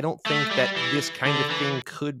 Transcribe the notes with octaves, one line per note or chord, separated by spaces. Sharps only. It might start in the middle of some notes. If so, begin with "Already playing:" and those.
A3
G3
E3
D3
E3